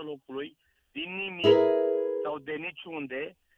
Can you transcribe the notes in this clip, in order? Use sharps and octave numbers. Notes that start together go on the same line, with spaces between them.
E4 G#4 A#4 B4